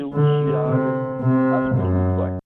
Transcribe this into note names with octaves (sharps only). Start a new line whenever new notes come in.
D3
C3
C3
F#2